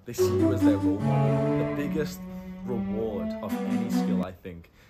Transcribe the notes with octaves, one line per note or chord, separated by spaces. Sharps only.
G2 F#4
E4
D4
D4
C#3 A3
D3
F#3
F#3
G3
A3
G3 B3
B3
F#3 B3